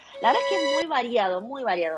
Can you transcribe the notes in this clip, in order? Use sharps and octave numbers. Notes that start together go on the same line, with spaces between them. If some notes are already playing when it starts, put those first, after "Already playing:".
C#5 B5